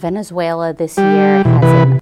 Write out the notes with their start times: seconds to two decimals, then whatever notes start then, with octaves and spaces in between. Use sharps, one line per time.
0.97 G3 G4
1.45 B2 E3
1.62 C3 E3 B4